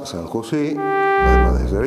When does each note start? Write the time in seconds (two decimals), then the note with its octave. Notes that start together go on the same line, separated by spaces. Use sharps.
0.78 G4
1.20 B1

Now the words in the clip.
San José, además de ser